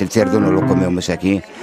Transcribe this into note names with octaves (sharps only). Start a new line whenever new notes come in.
C4
D#3
C3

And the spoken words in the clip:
El cerdo no lo comemos aquí,